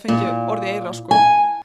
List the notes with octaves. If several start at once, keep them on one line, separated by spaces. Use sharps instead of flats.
A#2
G#5